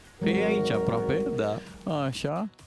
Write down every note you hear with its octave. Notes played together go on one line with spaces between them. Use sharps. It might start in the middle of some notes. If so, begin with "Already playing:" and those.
G#1 F#3 G#3 F#4 A#4